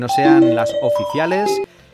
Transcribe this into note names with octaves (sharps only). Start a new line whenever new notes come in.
G5
E4
D5
D5
B5
A#5
G#5
G4